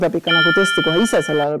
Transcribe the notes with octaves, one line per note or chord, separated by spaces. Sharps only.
F6 A6 D7 F#7 G7